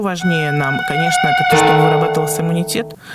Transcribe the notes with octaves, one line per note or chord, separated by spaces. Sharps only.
F#5
D#3 A3 D5